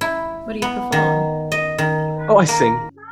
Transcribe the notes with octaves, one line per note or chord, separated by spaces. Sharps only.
E4
B3
D#3
D#5
D#3
A#3